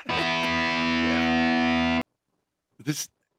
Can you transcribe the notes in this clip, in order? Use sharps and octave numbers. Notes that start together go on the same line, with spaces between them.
B3 E4